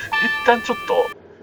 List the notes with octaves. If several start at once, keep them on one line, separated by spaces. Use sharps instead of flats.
A5 D6 A6 D7 G7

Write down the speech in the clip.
一旦ちょっと